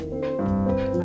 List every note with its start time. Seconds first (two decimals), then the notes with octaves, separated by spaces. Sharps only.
0.12 C4
0.39 G2
0.66 C4